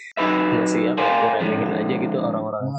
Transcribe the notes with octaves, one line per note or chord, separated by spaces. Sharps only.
F#3 D#4 G#4 B4 E5
A#4 D5 F5 G5 G#5 C6
D3 F3 G#3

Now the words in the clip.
masih apa ya ngeremehin aja gitu orang-orang Hmm.